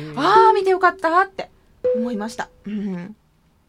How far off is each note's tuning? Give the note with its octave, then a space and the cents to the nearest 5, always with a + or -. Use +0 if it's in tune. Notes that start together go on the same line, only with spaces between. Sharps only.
G4 -45
B4 +25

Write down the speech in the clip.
あー見てよかったって思いました。うん。